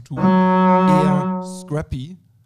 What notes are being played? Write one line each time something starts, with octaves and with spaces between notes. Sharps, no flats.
F#3